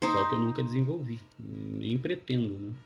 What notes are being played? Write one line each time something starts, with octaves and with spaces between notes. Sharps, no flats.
D#4 C5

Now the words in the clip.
Só que eu nunca desenvolvi, nem pretendo, né?